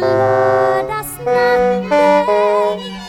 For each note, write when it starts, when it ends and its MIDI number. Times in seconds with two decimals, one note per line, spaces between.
0.02 0.92 48
1.26 1.81 59
1.91 2.19 62
2.28 2.72 56